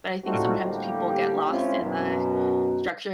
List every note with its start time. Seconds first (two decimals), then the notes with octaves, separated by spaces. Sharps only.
0.25 G3 A3 C4 D#4 F4 F#4
0.64 A2 D3 G3 A#3 G4
1.49 G#3 C4 C#4 E4 F4
1.81 F#2 B2 A#4